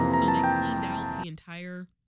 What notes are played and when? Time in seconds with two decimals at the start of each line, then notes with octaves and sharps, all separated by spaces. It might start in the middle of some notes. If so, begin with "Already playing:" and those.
Already playing: F2 C3 E3 A#3 A#5
0.14 A#5
0.28 A5
0.44 G5